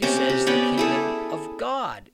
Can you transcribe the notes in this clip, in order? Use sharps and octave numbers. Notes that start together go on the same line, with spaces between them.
C3 C#4 C5 D6
G4
B3 C#4 D5 G5
E4 G#4 A4